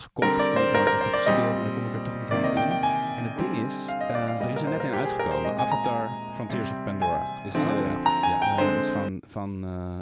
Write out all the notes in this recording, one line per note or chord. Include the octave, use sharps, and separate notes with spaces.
D3 G3 C4 A#4
D5
C5
A#4
A#4
C5
D5
A#2 G3 C4 D#5
C3 D#3 A#3 D5
D#5
G5
G5
G#5
D3 G3 C4
F5
D#5
D5
F5
A#2 G3 A#3 D#5
A#4
C5
A#4
G4
G#4
A#4
C5
A#2 G#3 C4 D#5
G#5
A#5
G#5
C3 G3 C4
G#5
D3 F3 C4
A#5
G#5
G5
D3 G#3 C4 C5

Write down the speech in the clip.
gekocht die ik nooit echt heb gespeeld, maar dan kom ik er toch niet helemaal in. En het ding is, er is er net in uitgekomen. Avatar Frontiers of Pandora is, Oh, ja. Is van, van